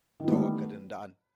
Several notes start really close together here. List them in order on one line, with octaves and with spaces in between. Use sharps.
D#3 E3 B3 A3 G3